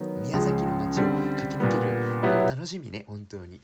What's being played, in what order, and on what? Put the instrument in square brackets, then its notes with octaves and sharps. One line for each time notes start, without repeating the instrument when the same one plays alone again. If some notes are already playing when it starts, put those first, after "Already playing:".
Already playing: [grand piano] D#3 F#3 B3
C#2 C#3 F3 G#3
D3 G3 C4
A#2 G3 B3
B2 F#3 B3 E4 G4